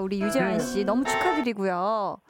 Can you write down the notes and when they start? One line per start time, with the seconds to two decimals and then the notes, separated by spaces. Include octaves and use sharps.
0.21 E3 D4 E4
0.59 B3 F#4 C5 G6
1.05 C4 F#4 A4 A#4 E5 A#5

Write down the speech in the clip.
우리 유재환 네. 씨 너무 축하드리고요.